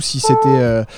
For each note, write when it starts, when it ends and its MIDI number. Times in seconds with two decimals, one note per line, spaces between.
0.24 0.56 69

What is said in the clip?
si c'était euh,